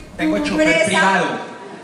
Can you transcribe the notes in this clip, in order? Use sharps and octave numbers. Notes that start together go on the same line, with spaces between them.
D#4
D4
D#4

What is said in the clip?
Tengo chofer privado.